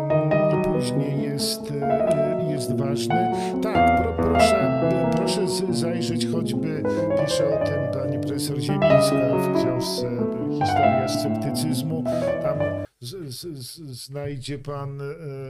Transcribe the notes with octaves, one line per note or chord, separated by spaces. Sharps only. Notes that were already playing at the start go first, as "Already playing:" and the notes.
Already playing: D#4
D#3 D#5
G3 D#5
F#3
B3
C#3
A3
A3
A3
A#3 F5
E5
D#5
F#3 E5
F#3
B3
A#2
A#2
A3 F#5
F#3
C4
E2 F5
E2
E2
F5
A3 E5
C3
E3
A#3
F#3
F#3
A#2
B3
A#2
G#3
C4
G#2
B4
E3 C5
C#5
E3 D5
C5
E3 C#5
D#5
G2 D5
G2
D3
D3
D3
G3
E5
C#3 D#5
C#3
F#3
E4
F#3
B3
A3
D3
G2 G5
F#5
F5
A2 E5
D4
A2
B2
C4
B2
E5
E3 D#5
C#5
D5
E3
D#5
G2
D5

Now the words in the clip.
później jest, e, jest ważny. Tak, pro, proszę, proszę zajrzeć choćby, pisze o tym pani profesor Ziemińska w książce Historia sceptycyzmu. Tam z, z, z, znajdzie pan e,